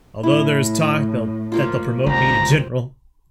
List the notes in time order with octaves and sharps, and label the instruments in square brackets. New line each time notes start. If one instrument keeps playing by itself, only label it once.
[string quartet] A2 [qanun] E4
[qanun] F3 A#3 F4
[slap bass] G1 C#2 [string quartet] G4 C5 [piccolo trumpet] A#5